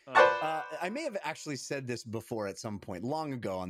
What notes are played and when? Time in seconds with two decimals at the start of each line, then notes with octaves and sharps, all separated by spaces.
0.15 B4 C5 D5 F#5 A5 C#6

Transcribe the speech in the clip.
Uh, Uh, I may have actually said this before at some point long ago on